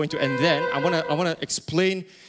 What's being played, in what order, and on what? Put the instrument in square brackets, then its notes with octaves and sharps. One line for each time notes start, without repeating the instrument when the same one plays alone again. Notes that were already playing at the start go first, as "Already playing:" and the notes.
[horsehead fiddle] B4 C5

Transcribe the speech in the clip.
into, and then I wanna, I wanna explain